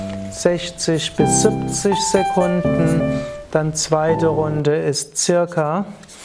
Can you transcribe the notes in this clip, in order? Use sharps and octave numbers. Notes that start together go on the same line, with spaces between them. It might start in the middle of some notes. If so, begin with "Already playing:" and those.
Already playing: G2 E5
C2 C3 E3 G3 G5
A5
G5
D5
D2 C3 A3 C4 D5
D5
A1 A2 E3 G3 A5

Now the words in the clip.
60 bis 70 Sekunden dann zweite Runde ist circa